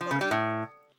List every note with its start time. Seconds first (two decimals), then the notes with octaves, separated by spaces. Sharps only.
0.01 F3
0.11 C#3
0.21 G3
0.31 A2